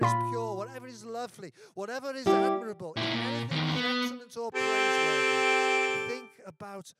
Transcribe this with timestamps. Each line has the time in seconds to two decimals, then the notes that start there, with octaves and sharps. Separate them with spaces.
0.01 A#2 F4 B5
2.26 G3 E4 G4
2.96 A#2 E4
3.14 A#2
3.51 E2 D#3
3.76 B3
4.55 C4 G4 A4